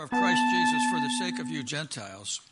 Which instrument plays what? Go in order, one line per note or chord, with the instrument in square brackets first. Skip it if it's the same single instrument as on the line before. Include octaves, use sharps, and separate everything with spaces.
[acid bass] B3 [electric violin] A5